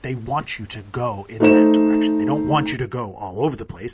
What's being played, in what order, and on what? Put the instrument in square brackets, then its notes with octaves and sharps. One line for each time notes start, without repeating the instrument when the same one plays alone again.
[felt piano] A3 D#4 C5 E7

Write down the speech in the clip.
They want you to go in that direction. They don't want you to go all over the place.